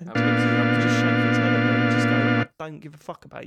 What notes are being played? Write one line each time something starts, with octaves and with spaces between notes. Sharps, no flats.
A#2 B3 D4 F5